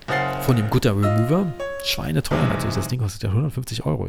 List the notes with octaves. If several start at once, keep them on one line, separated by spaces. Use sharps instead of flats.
F#1 C#3 C5 F#5 A6 C7
F4 D#5 E6
C#5
B1 E2 C3 G#3